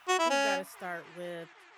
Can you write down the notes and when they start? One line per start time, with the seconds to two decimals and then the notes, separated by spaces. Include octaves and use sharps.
0.08 F#4
0.19 E4
0.30 C#4